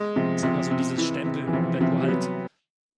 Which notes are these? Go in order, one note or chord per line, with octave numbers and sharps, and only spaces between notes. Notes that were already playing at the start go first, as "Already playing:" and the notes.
Already playing: G#3
C3 F3
C3 F3
C3
E3
C3
E3
C3 F3
C3 F3
G3
F#3 B3